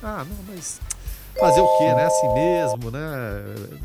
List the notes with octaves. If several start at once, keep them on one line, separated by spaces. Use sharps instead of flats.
C5 D#5 A5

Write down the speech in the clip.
Ah, não, mas fazer o quê, Sim. né? Assim mesmo, né?